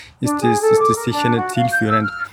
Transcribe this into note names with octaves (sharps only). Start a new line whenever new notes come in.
D4
G#4
A4
D6
A#4
D4
F#4
F5
G6
E6
F6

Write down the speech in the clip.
ist das, ist das sicher nicht zielführend.